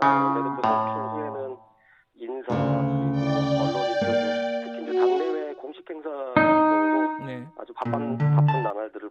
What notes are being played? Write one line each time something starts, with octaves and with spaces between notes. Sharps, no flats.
C#3
A2
D2 C#3
D5 G5
A#3
F#4
D#4
A#2
D3
A5